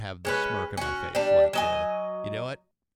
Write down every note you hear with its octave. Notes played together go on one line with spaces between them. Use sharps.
G#3 C#4 B4
C#4 F#4
G3 D4
F#3 D#5 G#5